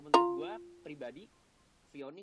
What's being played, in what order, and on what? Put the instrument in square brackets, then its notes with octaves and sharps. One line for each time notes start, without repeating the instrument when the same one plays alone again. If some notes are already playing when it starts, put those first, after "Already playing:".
[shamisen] F4 A#5